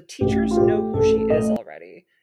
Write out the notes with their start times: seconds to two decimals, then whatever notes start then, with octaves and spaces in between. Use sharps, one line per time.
0.21 A1 G4
0.51 F4
0.57 A2 A3 G4
0.94 A1 A4
1.12 A4
1.30 A2 A3 D#5